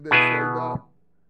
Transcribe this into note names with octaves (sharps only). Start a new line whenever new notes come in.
B2 B3 E4 G#4 B4 E5